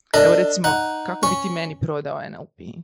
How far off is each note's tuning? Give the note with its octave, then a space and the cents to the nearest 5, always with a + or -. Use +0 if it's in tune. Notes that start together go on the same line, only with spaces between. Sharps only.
D4 +0 A4 +40 D#5 +0
D#4 +0 F#5 +0
C#4 +0 C#6 +0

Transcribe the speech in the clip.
Evo recimo, kako bi ti meni prodao NLP?